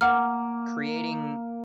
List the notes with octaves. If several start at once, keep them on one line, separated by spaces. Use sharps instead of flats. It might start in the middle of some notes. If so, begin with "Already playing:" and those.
A#3 F#5 F6